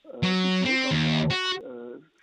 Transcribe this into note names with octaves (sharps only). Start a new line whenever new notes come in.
F#3
C4
D#2
F#4